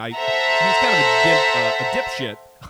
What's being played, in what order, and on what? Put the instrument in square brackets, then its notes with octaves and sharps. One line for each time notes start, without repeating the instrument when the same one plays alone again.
[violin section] A4 C5 E5 F#5 A#5